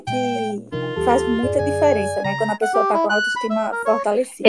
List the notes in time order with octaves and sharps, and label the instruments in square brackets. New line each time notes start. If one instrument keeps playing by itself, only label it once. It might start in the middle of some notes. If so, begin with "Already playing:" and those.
[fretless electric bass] A#2 G#3 [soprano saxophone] G5
[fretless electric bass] C3 F3 D4 [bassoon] D#3 [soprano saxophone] F4
[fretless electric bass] D#2 E3 G3 [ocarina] G4 [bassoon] A4
[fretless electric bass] F2 G#2 [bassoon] G#4 [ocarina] D5
[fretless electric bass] F#2 D3 [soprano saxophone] G#5
[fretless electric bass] C#3 [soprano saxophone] A#5
[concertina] F#5
G4
E4
F#6
B5
E5
A#4
C#5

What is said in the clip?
que faz muita diferença, né? Quando a pessoa está com a autoestima fortalecida.